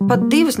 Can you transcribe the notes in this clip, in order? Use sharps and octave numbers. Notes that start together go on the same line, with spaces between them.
G3
C3
F#3
A#3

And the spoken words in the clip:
pat divas